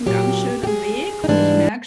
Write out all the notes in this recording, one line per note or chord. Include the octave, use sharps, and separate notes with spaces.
A#2 F#3 G4
G4
G#4
D#4
G#2 E3 G3 D4